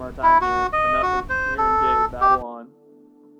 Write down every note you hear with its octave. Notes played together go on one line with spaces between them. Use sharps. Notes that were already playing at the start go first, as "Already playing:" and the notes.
E4
F#4
D#5
F#4
C5
A4
G4